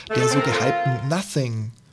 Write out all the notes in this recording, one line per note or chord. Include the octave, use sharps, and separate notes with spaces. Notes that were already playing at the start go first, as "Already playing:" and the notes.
A3
A4
C4
A#4
F4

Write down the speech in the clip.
der so gehypten Nothing